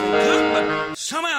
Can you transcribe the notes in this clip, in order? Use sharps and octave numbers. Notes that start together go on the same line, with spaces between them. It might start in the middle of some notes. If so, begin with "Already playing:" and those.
Already playing: G#2
D#3 A#3
G#2
D#3
D#3